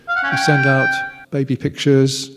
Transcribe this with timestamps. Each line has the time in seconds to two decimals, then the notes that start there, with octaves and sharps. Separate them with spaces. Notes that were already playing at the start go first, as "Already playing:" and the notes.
0.08 F5
0.16 F#5
0.23 C#4
0.31 G5